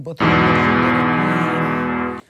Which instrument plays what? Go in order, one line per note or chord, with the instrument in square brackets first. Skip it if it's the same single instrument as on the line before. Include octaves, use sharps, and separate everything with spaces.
[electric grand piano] E2 G#2 B2